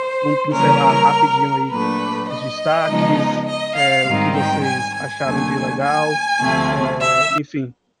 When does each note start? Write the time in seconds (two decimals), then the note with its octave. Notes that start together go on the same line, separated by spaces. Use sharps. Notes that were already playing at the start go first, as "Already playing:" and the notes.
Already playing: C5
0.51 C#3 E3 G3 A#3 C#4 A#4
1.69 A#2 F#3 A3 D4 B4
2.28 D#5
2.87 C#3 F3 G#3 B3 D#4
3.46 D#5
3.75 F5
4.04 G#2 D#3 G3 C4 D#4
4.34 G5
4.63 G#5
4.93 G#5
5.22 D#2 D3 F#3 A3 D4
5.81 G#5
6.40 D2 C3 F3 A3
6.99 E5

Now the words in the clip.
vamos pincelar rapidinho aí os destaques, é, o que vocês acharam de legal, é, enfim,